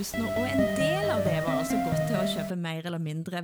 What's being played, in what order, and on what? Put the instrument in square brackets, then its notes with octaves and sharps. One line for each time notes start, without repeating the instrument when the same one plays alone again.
[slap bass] G2 [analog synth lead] E5
[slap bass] G2 [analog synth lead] E5
[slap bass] G3 [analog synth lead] D#5
[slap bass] D#3 [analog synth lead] D#5
[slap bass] G2 [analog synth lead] E5
[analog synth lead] D5
[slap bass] D#3 [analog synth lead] D#5
[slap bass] C4 [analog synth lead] E5
[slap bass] C4 [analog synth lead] F5
[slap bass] D#3 [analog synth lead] D#5
[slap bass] G3 [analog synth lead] E5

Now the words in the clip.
000, og en del av det var altså gått til å kjøpe mer eller mindre